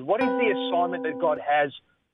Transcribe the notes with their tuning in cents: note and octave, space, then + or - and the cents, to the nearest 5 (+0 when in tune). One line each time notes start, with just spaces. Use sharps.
C4 +10 B4 +0 G5 +0